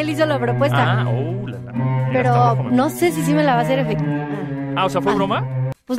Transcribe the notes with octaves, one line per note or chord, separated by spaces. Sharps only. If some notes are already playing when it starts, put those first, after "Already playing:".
Already playing: B2
C3
C3
B2
E3
D#3
D3
C#3
C3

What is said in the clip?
él hizo la propuesta. Ah, oh, la, la. Mira, pero rojo me no sé si sí me la va a hacer efectiva. Ah, o sea, ¿fue Ah. broma? Pues